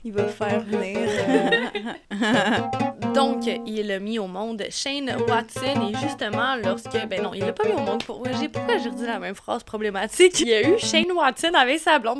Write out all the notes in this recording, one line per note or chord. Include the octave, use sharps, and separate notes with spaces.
G#3 A#3
A3
G#3 A#3
G#3 A#3
F#3 G#3
G#3
F3 G3
E3 F#3
A#3 C4
C4
B3 C#4
A#3 C4
B3
A#3
A3 B3
C4
C#4
A#3 C4
C4
B3 C#4
B3 C#4
A#3 C4
C4
A3 B3
G#3 A#3
F#3 G#3
G#3 A#3
C#4
A#3 C4
B3
A#3 C4
B3 C#4
B3 C#4
A3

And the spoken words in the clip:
Il va faire venir. Donc, il a mis au monde Shane Watson et justement, lorsque. Ben non, il l'a pas mis au monde. Pourquoi j'ai pourquoi j'ai redit la même phrase problématique? Il y a eu Shane Watson avec sa blonde.